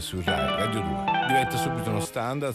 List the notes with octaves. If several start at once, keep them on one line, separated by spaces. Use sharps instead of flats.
G3 F#5
E5
D5
E5
G3
E3 A5
G5
F#5
G5
E3
E3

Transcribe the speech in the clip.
su Rai Radio 2 diventa subito uno standard,